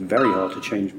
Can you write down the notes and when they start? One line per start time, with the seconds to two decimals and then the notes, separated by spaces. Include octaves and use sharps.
0.17 D#6
0.21 E6
0.25 B5